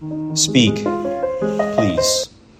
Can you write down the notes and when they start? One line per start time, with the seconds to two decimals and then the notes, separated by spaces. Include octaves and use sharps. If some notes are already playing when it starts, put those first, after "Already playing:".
Already playing: D#3
0.11 D#4
0.30 D#3
0.48 G#3
0.67 G#3
0.86 F4
1.05 C#4
1.23 C5
1.42 G#3
1.59 D#5
1.78 D#5
1.98 C5